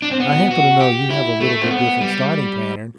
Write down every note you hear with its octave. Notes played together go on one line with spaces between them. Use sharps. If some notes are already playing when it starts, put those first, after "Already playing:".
D4
C4
B3
F#4
G4
E4
A3
C4
B3
G3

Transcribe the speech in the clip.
I mm. happen to know you have a little bit different starting pattern.